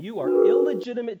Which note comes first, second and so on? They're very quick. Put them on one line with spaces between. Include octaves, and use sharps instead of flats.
F#4 D4 B4 A#4 G#4